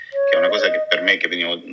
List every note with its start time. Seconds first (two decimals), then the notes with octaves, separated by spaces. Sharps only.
0.13 C#5
0.49 D#5
0.58 C#5
0.67 D#5
0.86 D#5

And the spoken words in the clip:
che è una cosa che per me che venivo